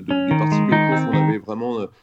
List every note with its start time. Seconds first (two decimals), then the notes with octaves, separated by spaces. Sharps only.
0.11 C#4
0.31 D#3
0.52 G#3
0.72 D#3 D#4
0.92 C4
1.13 D#3